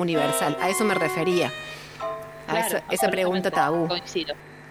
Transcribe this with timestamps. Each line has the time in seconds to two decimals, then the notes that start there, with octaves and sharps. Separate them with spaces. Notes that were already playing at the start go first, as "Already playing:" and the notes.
0.13 C4 A#4 E5
0.59 F#4 C6
1.29 D#5
2.00 A4 E5 G#5 C6 E6
2.60 G#5 A#5
2.98 E5 F5 G5 D6
3.53 D5 D#5 G5 A5 B5 C#6
3.73 C5 A5